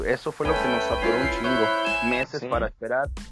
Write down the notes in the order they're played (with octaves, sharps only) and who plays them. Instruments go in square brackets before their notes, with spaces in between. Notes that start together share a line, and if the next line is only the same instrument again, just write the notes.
[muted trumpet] A3 [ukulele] C#4 [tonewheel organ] B4 G5
[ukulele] C#4 F4 F5 [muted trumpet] E4 [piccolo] C7
[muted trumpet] E4 [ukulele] C5 C#5 [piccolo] F#6 [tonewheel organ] G6
[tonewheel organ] G#5 [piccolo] E7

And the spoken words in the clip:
Eso fue lo que nos atoró un chingo. Meses para esperar,